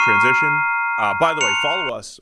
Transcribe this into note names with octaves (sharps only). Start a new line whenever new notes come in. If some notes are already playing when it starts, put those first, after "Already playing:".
Already playing: A#5 C#6 F6 C7 D#7
A5 C6 F#6 C#7 F7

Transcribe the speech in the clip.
transition. Uh, by the way, follow us,